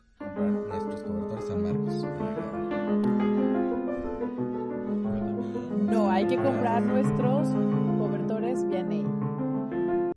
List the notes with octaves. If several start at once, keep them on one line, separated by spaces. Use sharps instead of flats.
D4
G#3
G#3
A4
D4
G#3
G#3
G#4
G#3
D3
F4
D4
A3
E3
F4
D4
G#3
B2
G#4
C4
F4
B3
D5
A4
B3
B2
A4
D4
G#3
A2
F4
B3
B3
G#3
F4
D4
F3
A2
D4
G#3
G#3
D3
D3
C4
G#3
D3
F4
D4
G#3
F3
F4
D4
G#3
D3
D3
C4
A3
F3
F4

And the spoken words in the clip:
comprar nuestros cobertores San Marcos para grabar. Yo también. No, hay que comprar así. nuestros cobertores Vianney.